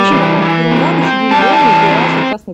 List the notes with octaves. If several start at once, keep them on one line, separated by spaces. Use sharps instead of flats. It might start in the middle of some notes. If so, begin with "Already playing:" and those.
Already playing: G3
E3
E3
C4
C4
G3 A5
G5
A5
E3
C4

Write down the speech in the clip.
общем, какая-то ерунда, ты сидишь дома, и ты раз, и частный